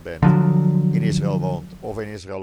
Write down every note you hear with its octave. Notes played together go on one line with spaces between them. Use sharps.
D3 F3 F#3